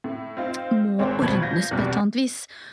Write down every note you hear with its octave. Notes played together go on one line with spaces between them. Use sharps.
A2
C4 D#4 F4
G#1 A#2 G#3 C4 C#5
A#1 B2 F3 B4 A5 G#6
F4 G6 A#6
F1 E2 B2 G3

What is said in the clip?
må ordnes på et eller annet vis.